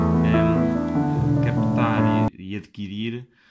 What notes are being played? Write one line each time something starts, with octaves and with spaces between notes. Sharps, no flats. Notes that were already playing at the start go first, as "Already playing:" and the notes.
Already playing: E2 A3
B3
E4
B3
D4
D3
E1
D4
A2
D4
A2